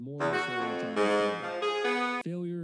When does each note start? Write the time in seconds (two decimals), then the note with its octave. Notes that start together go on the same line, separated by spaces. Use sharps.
0.19 E2
0.32 F#4
0.60 F2
0.96 G#2
1.42 F3
1.62 G#4
1.84 B3